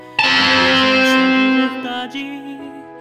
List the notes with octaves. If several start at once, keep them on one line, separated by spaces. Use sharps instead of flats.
C4 A5